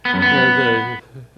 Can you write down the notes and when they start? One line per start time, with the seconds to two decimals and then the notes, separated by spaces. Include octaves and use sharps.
0.05 B3
0.14 F#2
0.22 B3